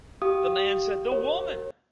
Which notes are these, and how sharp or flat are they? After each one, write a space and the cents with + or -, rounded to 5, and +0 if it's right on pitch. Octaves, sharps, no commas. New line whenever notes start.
G4 -25 F5 +0 D#6 -10
F#4 +25 A#4 -20 C#5 -45